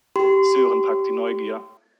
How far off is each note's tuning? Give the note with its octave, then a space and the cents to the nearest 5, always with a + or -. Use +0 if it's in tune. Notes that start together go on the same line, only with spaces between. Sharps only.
G4 -10 C6 -30